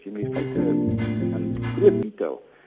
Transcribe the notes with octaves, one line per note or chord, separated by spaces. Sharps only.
C3
F3 A#3 D4
A2
F3 C4 F4
A#2
G3 A#3 E4 G4